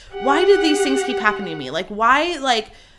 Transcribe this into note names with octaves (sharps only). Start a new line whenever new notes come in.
G4 F#5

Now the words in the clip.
why do these things keep happening to me? Like, why, like,